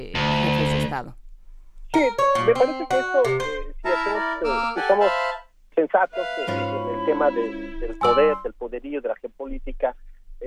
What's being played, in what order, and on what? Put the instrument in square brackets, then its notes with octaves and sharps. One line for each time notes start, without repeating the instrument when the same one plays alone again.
[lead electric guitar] D2
[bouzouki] A#4
C#5
A#2
C4
F#4
C3
C5
[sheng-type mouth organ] E4 A#4 E5 A5 A#5
E4 A#4 D5
A#3 D6 E6 F6
G4 A4 D5 F#5 G#5
C5 E5 F5 A5 B5
[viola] B4 F5 [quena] E5
[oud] G#2 C#4 F4 [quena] B5
[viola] E4
[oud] G3 D5 [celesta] G#5 E6 [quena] C6